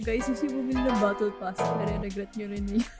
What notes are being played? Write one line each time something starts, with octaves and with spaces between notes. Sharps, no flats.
G3 G4 C#5
E4 G#4 D#5 A5
B3 F4 G4 B4 G5
A#2 E3 F#3 G#3 A3 B3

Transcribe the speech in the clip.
guys, gusto yung bumili ng Battle Pass, mariregret nyo rin yun